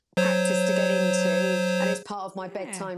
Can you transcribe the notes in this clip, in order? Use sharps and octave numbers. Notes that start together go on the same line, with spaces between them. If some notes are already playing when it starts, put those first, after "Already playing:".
F#3 C5 C#5